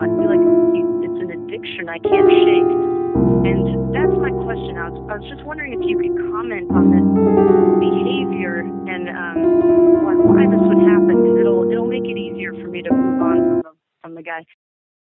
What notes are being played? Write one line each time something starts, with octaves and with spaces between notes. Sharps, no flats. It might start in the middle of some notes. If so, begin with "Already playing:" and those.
Already playing: A2 F3 E4 F4
E4
F4
E4
G#4
G4
F#4
F4
C2 A#2 F3
F#4
G4
F#4
F4
F#2 D#3 G3
A4
G#4
G4
F#4
F4
E4
F4
E4
F4
E4
F4
E4
F4
E4
F4
E4
A2 E3 G3 F4
E4
F4
E4
F4
E4
F4
E4
A#3
C4
E4
F4
E4